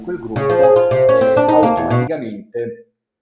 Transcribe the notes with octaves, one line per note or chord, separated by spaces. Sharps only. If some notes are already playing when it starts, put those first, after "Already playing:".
C#3
F3
G#4
F4
C3
C#4
C4
D4
D#4
A#3
E2
B2